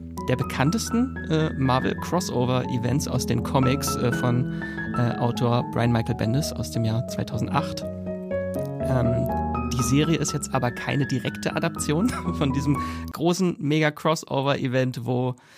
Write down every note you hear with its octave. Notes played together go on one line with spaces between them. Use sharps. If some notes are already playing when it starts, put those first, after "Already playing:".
Already playing: E2
F#3 B5
E2 D#6
D#3 E6
F#6
E2 E6
F#3 G#6
E2 A6
E3 G#6
A6
G#6
F#2
B5
G#3
F#2
C#3 A5
E2
G#3
E2
C#3 E6
G#3 E6
E3 F#6
C#2
E3 A6
G#6
A2
E6
G#3 F#5
A2 G#5
D#3 A5
D#2 G#5
F#3 F#5
E5
D#2
D#5
D#3 D#5
E5
F#2
E5
G#3 D#5
F#2 D#5
D#3 C#5
F#2 D#5
F#3 D#5
F#2 C#5
C#3 D#5
D#2 E5
F#3 E5
D#2 G#5
B2 D#6
C#2 D#6
F#3 E6
C#2 E6
F#3 G#6
A6
F#3 G#6
A6
G#2 G#6
G#2 F#6
D#3 E6
E2 D#6
F#3 E6
B5
E2 C#6
D#3 B5
E2 C#6